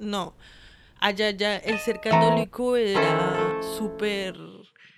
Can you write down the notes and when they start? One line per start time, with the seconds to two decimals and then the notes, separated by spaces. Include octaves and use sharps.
1.68 D#5 A5
2.11 E3 A3 C4 E5 A#5
2.94 D#3 F3 C#4 E4 A4
3.34 A3 A4